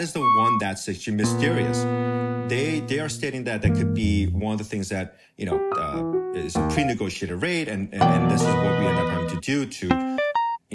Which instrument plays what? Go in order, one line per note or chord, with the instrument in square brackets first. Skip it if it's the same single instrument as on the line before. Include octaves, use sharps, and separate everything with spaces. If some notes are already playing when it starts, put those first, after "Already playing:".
[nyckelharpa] C#6
[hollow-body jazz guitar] A#2 [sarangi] B3
[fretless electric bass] G2 E3 G#3 A#3
F2
[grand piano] G4
D#6
E3
F#4
D#2
F5
[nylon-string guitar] B2 [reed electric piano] E3 [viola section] F#3 A#3 D5 [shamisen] F#5 G5
[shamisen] A#4 [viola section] B4 D#5
[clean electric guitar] C4
D5
A#5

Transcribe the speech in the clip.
is the one that's actually mysterious they they are stating that that could be one of the things that you know uh, is a pre-negotiated rate, and and and this is what we end up having to do to you